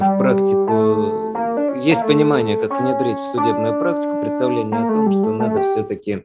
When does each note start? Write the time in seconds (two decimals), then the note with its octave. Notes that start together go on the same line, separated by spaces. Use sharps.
0.01 G3
0.67 A3
1.35 A#3
1.57 D4
1.69 C#4
1.91 A#3
2.02 A3
2.70 C#4
3.37 D4
4.72 A#3
4.89 A3
5.06 G3
5.23 A3
5.40 A3
5.57 G4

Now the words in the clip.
в практику есть понимание, как внедрить в судебную практику представление о том, что надо все-таки